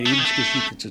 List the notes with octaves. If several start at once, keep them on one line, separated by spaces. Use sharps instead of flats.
A3
C#4
D#3
A3